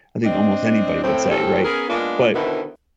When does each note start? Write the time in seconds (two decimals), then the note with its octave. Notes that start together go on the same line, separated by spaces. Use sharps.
0.24 C4 D4 D#5
1.03 A2 C4
1.29 A#2 D#3 F#3 C4 G4 A4
1.64 B3 C#4 G#4 A#4
1.89 G#3 A#3 B3 D4 F4
2.34 B2 D3 D#3 B3 C4 E4